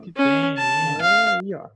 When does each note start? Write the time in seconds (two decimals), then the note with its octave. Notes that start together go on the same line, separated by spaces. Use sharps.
0.16 C#4
0.58 A5
1.02 F5